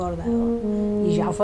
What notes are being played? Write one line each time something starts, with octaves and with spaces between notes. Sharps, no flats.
A#3
G#3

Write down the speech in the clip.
guardava. I jo